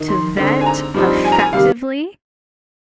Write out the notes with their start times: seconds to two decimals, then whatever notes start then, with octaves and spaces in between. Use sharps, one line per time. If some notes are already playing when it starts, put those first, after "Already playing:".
Already playing: D#3 D#4
0.08 C6
0.37 D3 G#3 C4 D#4
0.61 G#5
0.66 A#5
0.94 G2 F3 C4 D#4
1.24 G#5
1.32 A#5
1.39 G#5
1.52 C3 D#3 G3 F5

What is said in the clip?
to vet effectively